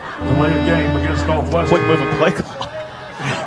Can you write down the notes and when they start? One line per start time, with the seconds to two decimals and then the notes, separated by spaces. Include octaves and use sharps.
0.21 E2 D4
1.59 D#3 G#4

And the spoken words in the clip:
Delay of game against Northwestern. Quick moving play clock